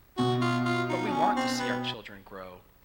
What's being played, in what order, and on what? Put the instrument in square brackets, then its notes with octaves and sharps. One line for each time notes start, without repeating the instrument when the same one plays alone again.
[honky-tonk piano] B2 [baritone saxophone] F#4
[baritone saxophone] F4
F4
D#4
D4
C#4
C4
B3